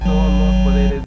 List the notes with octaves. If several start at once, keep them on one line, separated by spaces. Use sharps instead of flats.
G#1 F#3